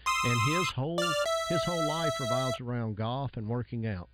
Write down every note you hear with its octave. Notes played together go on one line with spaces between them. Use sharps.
C6 D#6 E6
D5 F6
E5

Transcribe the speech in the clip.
and his whole his whole life revolves around golf and working out.